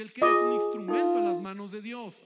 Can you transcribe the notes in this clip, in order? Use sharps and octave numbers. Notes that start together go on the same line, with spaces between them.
F4 G#4 D#5 D6
D#4 F4 A4